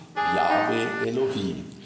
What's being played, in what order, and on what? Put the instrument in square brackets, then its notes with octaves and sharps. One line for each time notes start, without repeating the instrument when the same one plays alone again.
[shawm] D4 [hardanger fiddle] G#4
[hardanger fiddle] D#4